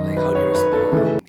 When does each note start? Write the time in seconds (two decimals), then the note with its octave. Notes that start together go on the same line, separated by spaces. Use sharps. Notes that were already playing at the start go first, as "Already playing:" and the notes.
Already playing: F#2 D#3 F#3 D#5
0.17 B4
0.35 C#5
0.55 B4
0.73 A4
0.92 C#3 E3 A3 A4